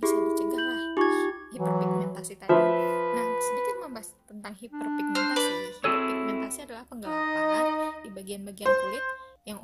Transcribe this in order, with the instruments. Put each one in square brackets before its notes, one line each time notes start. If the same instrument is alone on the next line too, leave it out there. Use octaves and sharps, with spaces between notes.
[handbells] E4 [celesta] G4 G#4
[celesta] G6 F#7
[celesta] D#4 F4 C#6 [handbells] G4 G#6
[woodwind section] E3 [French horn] F#3
[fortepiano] F3 E5 [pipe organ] B4
[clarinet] D4
[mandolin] C5 F6
B4 D5
[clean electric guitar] C4 E4 F#4 G#4 A4 C#5
[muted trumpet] D#4 [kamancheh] D#5
[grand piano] C5